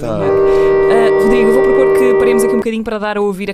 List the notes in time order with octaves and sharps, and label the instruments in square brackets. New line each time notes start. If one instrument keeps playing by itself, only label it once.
[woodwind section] G2 D#3 G4